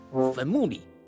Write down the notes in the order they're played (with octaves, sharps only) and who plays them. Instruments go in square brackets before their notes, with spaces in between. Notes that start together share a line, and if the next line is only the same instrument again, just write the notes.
[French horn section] C3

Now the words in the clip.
坟墓里